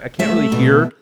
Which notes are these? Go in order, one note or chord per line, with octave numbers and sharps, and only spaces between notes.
A3 E5
B2